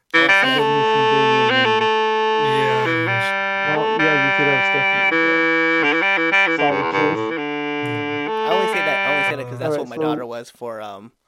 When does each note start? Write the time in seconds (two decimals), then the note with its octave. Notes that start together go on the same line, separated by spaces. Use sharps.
0.14 E3
0.29 G3
0.44 C4
0.59 A3
1.50 C4
1.65 A3
1.80 A3
2.86 E3
3.08 G3
3.76 A3
3.99 G3
5.11 E3
5.83 D3
5.93 E3
6.02 G3
6.18 E3
6.32 G3
6.47 E3
6.58 D3
6.71 G2
6.82 E2
6.92 G2
7.16 A2
7.30 E3
7.38 D3
8.28 A3
8.51 A3
8.73 G3